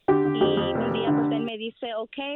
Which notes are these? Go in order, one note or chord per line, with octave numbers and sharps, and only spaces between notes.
D3 G4
D3
F2 G4
F2
F1
F1
D3